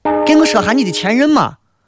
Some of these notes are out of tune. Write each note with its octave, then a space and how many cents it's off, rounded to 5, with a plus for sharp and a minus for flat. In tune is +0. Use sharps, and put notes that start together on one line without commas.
D#4 -45 G#4 +0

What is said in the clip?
给我说下你的前任嘛，